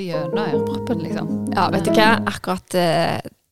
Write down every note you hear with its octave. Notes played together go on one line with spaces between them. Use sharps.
E3 C5
G#3 A#4
G#2 A#4
G#2
E3
G#3
G#2
G#2
E3
G#3 E4
G#2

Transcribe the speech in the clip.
det gjennom øreproppen, liksom. Ja, vet du hva, akkurat eh,